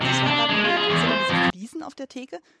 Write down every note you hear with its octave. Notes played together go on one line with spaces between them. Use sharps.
C3
D4
G#3
F4
G#4
E2
C5
F2